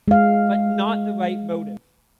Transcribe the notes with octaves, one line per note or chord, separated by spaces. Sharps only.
G#3 F5